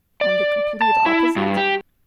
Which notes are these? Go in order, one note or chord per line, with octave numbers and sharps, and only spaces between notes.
D5
A5
E4
G2
G4